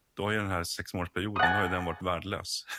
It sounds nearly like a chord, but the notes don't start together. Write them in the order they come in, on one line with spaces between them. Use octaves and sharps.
D#6 F#5 A5 G#5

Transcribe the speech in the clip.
Då har ju den här sexmånadersperioden, då har ju den varit värdelös.